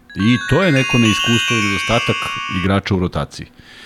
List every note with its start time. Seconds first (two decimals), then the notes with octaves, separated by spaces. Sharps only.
0.10 G#6
0.19 C#6 G6
0.34 G#6
0.41 F#6
0.48 A#6
0.62 F#6 C7
0.76 D#7 F7
0.84 C#6
0.91 D#7 F7
1.05 C#6 E7 F#7
1.20 F7 G7
1.26 G6
1.33 E7 F#7
1.48 C#6 D7 E7
1.62 C#7 D#7
1.69 G6
1.90 D6 C7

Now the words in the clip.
I to je neko neiskustvo i nedostatak igrača u rotaciji.